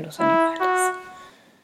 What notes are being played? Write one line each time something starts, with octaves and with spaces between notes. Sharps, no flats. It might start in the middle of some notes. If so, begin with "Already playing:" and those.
E4
F#4